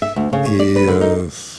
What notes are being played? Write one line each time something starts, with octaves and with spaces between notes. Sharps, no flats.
E5
D2
C#3
C#5
D5
B4
D3
D#4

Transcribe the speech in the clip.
Et euh,